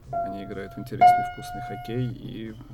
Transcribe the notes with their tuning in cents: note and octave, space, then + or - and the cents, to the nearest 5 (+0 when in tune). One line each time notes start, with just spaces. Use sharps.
F5 -35
F5 +40